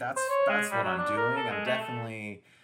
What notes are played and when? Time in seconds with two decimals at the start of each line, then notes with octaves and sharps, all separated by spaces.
0.17 C5
0.30 C#5
0.49 G#3
0.71 G3
0.83 F#3
0.98 D4
1.17 A#4
1.36 A4
1.51 G#3
1.66 A3
1.80 A4